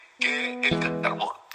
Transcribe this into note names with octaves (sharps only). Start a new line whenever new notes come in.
B3
E3 G#3